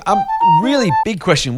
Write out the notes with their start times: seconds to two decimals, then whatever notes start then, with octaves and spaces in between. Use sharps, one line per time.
0.10 G5
0.27 A5
0.39 A#5
0.61 D#4
0.74 C5
0.88 A5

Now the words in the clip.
Um, really big question.